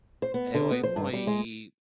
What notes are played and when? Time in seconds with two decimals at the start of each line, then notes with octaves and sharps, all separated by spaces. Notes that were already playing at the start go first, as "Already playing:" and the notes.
0.22 C5
0.34 B3
0.54 D3
0.71 B3
0.83 C5
0.96 G2
1.13 G3
1.27 G#3